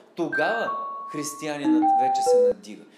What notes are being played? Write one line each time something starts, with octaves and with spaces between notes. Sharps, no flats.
G6
C#6
D#4
G5
B4